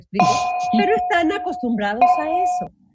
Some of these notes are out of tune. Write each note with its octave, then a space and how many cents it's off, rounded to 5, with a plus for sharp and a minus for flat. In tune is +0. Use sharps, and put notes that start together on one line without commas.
F#5 -40
F#5 -40